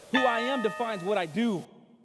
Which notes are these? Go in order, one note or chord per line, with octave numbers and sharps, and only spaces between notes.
D#5 A5